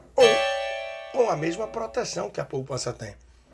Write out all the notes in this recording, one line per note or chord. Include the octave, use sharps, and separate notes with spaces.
C#5 D5 E5 G5 A5